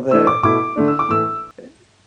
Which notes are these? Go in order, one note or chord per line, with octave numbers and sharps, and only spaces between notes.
E3 A3 D4 E6
D6
B2 A3 E4 D6
D3 A3 D4
E6
D6
A2 E3 A3 E6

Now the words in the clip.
there. Of